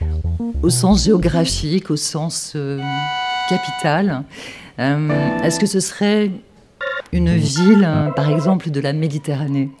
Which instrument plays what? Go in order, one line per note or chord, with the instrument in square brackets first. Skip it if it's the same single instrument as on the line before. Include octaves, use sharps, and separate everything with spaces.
[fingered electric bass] D#2
E2
A#3
C#2
B2
A#1
D4
G#1
C4
F1
[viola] F#5 B5
[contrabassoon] A#1 [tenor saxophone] E3 [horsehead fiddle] C4 A5 [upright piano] D5
[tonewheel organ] C5 C#5 F6 A6 A#6
D#2
A2 E3 A3
A5 F6
G#2 F3 G3 B3 D#5 E5
B4 C5 E5